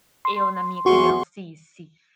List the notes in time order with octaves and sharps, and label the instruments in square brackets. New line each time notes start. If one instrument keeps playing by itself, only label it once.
[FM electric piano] C6
[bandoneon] E2 C6 C#6 [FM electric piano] F#4